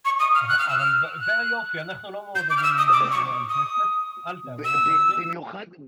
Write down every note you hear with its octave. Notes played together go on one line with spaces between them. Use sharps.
C#6
D#6
F6
F#6
F6
E6
F6
F#6
G6
D6
F6
E6
D#6
D6
C#6
D#6
E6